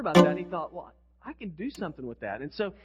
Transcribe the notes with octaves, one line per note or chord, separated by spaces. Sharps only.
F3 C4 D4 B4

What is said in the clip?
about that and he thought, well, I can do something with that. And so